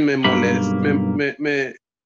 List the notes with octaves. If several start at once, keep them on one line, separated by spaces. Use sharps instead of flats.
B1 G2 A#3 B5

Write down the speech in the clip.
Me molesta. Me, me, me...